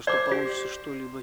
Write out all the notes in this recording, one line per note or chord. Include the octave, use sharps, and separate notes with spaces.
C5 D5 D6
G4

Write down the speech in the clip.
что получится что-либо